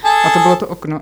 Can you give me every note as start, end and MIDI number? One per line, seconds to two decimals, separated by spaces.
0.05 0.54 68
0.05 0.54 69
0.05 0.54 81